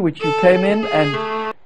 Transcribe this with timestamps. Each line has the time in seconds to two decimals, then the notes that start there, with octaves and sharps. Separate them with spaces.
0.21 A4
0.52 A4
0.83 G#4
1.14 A3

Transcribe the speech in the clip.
which you came in, and